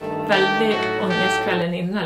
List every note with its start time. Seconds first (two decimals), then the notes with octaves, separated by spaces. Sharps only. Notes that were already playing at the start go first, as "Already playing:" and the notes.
Already playing: G2 D#3 A3
0.30 G4
0.69 A2 F#3 A3 D#4 F#4
1.09 G4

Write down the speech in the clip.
väldigt ångest kvällen innan.